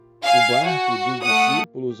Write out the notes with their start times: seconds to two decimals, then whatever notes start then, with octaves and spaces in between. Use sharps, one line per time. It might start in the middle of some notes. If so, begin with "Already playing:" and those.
0.25 F5 G#5
0.67 F#4
1.22 A3 F#5 D#6